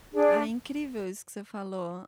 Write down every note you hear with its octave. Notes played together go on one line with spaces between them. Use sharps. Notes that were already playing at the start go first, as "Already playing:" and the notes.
D4 G#4 D5